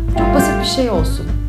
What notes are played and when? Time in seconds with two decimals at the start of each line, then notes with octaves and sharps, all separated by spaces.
0.16 G3 A3 D4 F4 E5 G5